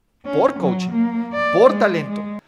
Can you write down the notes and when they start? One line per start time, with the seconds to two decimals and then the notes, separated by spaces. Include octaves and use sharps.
0.25 C#4
0.59 F#3
0.92 A#3
1.33 D5
1.70 G#3
2.09 G#3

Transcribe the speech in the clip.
por coaching, por talento,